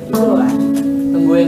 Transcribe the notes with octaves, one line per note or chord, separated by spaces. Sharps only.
A3